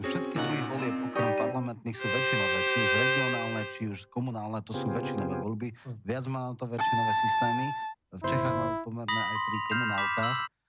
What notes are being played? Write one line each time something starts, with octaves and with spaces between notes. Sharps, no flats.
C4 C#4 F#4 G#4
A#2 C#4 D#4 F#4 F#5
C4
G3 D#4 G4 G5 C#6 D#6
C4 D#7
G4 C5
C#3 B3 C4 F4 G4 G#4
A5
G1 E4 C5 C6
B5 D#6 A#6 B6 F#7
C6
F7
F6 G6 C7 E7 F7
B5 D6 B6 E7
E6 F#7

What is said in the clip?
Všetky druhy volieb okrem parlamentných sú väčšinové, či už regionálne, či už komunálne, to sú väčšinové voľby. Hm. Viac má to väčšinové systémy. V Čechách majú pomerné aj pri komunálkach,